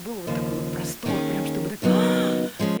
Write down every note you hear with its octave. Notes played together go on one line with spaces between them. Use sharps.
D#2 C#3 F3
D#2 D#3 A#3 C#4 G#4
D#2 C#3 F#3 B3 D#4
F3 G#3 C#4